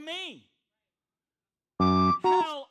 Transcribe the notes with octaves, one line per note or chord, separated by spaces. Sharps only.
F#2 D6
F#4 A#5